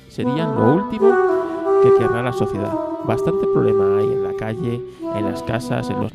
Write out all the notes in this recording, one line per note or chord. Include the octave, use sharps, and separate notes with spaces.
B3
A3
B3
G4
F#4
E4
E4
G4
F#4
G4
E4
D#4
E4
G4
F#4
E4
B3
B3
B3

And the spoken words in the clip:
serían lo último que querrá la sociedad. Bastante problema hay en la calle, en las casas, en los